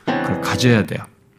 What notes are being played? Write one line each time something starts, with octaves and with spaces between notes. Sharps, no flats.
E2 C#3 E3 G#3 B3 C4 D4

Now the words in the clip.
그걸 가져야 돼요.